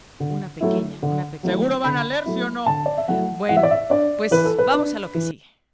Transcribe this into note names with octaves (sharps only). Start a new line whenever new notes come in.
D3
F#3 A3 E4
D3
F#3 A3 E4
D3 B5
F#3 A3 E4
D3 A5
D5
E5
F#3 A3 E4 F#5
E3 F#5
E5
D5
E5
D4 D5
E3 B4
A4
B4
D4
E3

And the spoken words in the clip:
una pequeña, una pequeña. ¿Seguro van a leer, sí o no? Bueno, pues vamos a lo que sigue.